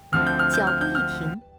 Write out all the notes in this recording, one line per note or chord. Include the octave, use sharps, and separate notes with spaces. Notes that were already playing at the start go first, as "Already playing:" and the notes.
D2 D3 F3 C4 F6
G6
F6
G6
F6
G6
F6